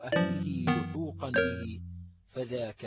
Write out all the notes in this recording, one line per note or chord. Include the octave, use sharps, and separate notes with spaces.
F#2 E3 F3 D5
D#3 B3
F2 A#4 C#5 G6